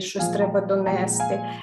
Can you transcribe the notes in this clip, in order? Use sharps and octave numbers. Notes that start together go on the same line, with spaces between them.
A#2 F3 G#3 F5 G#5
G5 A#5
A#2 F3 G#3 G5 A#5
F5 G#5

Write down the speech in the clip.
щось треба донести,